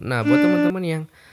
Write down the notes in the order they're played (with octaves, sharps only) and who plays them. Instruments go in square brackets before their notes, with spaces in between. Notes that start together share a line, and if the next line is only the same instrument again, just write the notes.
[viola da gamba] D4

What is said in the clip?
Nah, buat teman-teman yang